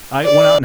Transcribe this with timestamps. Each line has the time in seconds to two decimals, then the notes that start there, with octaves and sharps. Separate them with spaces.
0.25 D5